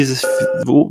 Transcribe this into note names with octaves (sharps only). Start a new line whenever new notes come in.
C5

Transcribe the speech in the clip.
es, so